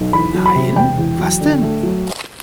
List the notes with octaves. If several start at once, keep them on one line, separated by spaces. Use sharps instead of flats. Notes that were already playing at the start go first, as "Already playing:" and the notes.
Already playing: B1
E2 B5
F#3
B5
C3
E1 G5
E2
F#3
D3
A3
F#3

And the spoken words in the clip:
Nein? Was denn?